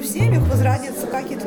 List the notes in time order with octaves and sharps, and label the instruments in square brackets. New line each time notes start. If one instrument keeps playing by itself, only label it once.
[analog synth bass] A#2
B2
E2
G#2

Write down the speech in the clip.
в семьях возродятся какие-то